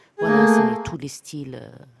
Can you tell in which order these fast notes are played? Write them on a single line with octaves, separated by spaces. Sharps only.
G#4 A3 A#3